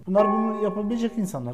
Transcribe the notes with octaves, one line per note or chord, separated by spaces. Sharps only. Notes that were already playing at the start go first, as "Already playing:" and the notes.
F#4 G4 D#5 G5 G#5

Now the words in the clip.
Bunlar bunu yapabilecek insanlar.